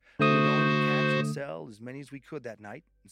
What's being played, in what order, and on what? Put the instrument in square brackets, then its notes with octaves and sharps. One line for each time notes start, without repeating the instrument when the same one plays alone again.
[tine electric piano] D3 A3 D#6 [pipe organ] F#4 C5